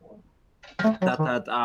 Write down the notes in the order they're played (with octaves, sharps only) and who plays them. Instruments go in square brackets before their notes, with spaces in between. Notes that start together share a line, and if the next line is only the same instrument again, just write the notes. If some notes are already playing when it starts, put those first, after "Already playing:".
[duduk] A3
F#3
D#3